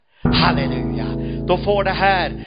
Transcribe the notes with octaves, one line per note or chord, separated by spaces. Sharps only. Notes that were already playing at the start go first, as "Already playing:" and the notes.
A1 C#3 E3 B3